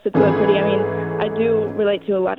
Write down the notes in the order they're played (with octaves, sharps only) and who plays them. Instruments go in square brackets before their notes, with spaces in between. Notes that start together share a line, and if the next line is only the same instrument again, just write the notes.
[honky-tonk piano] G#2 E3 A3 C#4 G#4 B4